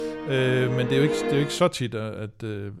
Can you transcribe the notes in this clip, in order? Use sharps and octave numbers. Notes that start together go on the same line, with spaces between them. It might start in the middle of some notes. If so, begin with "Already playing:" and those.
Already playing: D#3 A#3 D#4
D#3 G#3 B3
F4